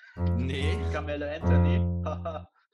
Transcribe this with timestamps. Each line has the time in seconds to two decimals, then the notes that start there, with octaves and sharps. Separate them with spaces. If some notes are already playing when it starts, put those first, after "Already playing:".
0.17 F2
0.58 E2
1.41 F2